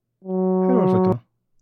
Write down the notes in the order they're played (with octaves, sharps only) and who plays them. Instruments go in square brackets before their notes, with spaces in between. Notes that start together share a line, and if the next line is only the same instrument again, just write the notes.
[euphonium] F#3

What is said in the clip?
حلوة الفكرة.